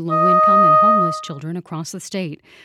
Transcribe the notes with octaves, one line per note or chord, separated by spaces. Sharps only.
D#5